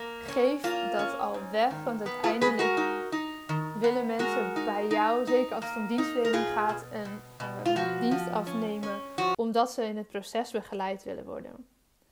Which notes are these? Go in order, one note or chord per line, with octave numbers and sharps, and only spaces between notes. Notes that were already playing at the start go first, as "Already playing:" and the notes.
Already playing: A#3
C#4
A#3 F4
C#4
G#2
D#3
B3
F4 G#4
G#3 G#4 B4
F#4 A#4
D#4
D#4
D#3
B3
G#3 F#4 A#4
D#4
D#4
D#4
A#3
D#4
A#4
B2 F4 G#4
B2
B2
B2
F4
F3 F#4
F3
C#4
C#4
F3 F#4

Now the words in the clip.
Geef dat al weg, want uiteindelijk willen mensen bij jou, zeker als het om dienstverlening gaat, een um, dienst afnemen omdat ze in het proces begeleid willen worden.